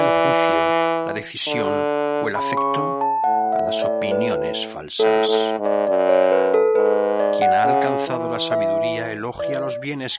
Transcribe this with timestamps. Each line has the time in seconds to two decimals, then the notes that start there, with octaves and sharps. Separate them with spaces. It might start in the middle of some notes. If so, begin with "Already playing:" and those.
Already playing: E3 D5
1.47 D3
2.35 C#3 B5
2.57 C#6
3.01 A5
3.24 A2 F#5
3.52 E5
3.82 D5
4.12 B4
5.00 A2 A4
5.28 A2
5.59 G#2
5.65 D5
5.87 F#2 D5
6.09 C#5
6.32 B4
6.54 A4
6.75 G#2 B4
7.20 D5
7.42 F#5
7.64 C#3
8.07 E3
8.51 E5
9.39 E3 D5